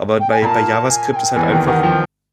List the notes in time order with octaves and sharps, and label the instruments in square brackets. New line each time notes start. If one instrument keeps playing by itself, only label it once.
[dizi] G5
G#5
[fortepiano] A#2 A#3 [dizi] A5 B5
[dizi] G#5
G#5
G5
[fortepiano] E2 E3 [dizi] G#5
[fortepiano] D#2 D#3 [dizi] G5
[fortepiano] D#2 D#3 [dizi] F#5
[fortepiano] F3 [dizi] G5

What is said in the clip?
Aber bei, bei JavaScript ist halt einfach,